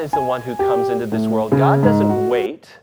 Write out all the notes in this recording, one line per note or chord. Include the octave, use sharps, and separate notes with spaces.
G#5
G4
A2
C#3
G#2
F#4